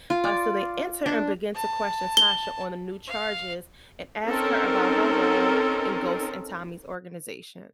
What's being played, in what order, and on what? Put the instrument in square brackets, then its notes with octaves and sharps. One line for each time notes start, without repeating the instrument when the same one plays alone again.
[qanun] F4
D5
D4
[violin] A5
[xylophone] G7
[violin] F5
[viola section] C4 C#4 D#4 A4 A#4